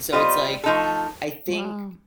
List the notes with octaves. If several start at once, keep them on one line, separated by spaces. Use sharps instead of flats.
G3 C4 F4 C5 D#5
F3 A3 D#4 A4